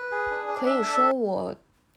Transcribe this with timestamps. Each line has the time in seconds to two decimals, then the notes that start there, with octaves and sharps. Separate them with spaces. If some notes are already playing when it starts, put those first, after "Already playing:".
Already playing: B4
0.11 G#4
0.30 D4
0.48 D4
0.66 E5
0.85 A4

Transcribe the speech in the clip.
可以说我